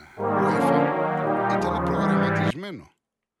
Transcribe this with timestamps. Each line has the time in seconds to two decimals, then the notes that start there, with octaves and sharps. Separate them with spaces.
0.16 G#2 D#3 G3 A#3
0.51 D3 F3 A#3 C#4
0.86 D#3 F#3 A#3
1.20 A#2 G3 A#3 D#4 G4
1.55 D#2 C#3 F3
1.90 G#2 E3 G3